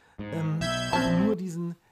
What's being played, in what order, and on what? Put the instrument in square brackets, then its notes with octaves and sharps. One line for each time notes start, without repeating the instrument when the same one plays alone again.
[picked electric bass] G#2
[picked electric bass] B1 [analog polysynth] E5 G6 G#6
[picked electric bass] A#1 [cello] C4 [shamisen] C#4 A5